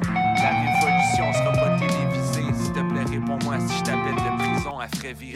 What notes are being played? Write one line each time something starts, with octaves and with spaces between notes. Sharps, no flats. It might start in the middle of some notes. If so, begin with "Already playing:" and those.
Already playing: F3
A2
F#5
A2
F#5
A#2 G5
G#5
G5
A#2
F#5
F3 G5
F3 F#5
G5
A#2
F#5
A#2 E5
C3 D#5
D#5
C3
D#5
F3
F3 C#5
C3
C3
A#2
A#2
F3
F3
A#2
A#2
A#2
A#2
F3
F3 G4
A#2
G4
A#2
F4
A#2 F#4
A#2
G4
F3